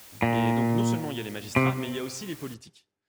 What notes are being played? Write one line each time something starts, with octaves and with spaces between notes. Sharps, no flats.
A#2
C3